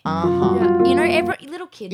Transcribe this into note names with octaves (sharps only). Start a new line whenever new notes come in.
F#2
F4
G3 F#4
F4
A#3 F4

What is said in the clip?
Uh huh. Yeah. You know, every little kid.